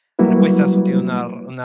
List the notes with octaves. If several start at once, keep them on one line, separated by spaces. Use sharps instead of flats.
F#3 G3 A#3 E4 F#4 B4